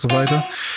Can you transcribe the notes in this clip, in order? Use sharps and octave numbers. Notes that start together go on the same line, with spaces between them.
F4
F#4